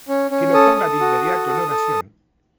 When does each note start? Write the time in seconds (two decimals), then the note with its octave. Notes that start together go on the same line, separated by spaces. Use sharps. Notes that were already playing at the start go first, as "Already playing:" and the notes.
0.08 C#4
0.31 C#4
0.54 A4 D#6
0.77 A4
1.00 F#4
1.24 A4
1.47 A4
1.70 A4